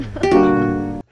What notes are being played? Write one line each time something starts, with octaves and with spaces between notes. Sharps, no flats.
G4
D3 G3 A#3 D4 F#4